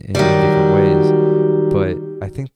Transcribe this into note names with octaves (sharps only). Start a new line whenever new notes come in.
D#3 F#3 G3